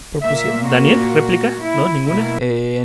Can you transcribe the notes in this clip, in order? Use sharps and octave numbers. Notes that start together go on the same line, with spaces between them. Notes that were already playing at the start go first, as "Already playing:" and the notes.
A#2 A#3 E5
F#4
E4
B2 A#3 E4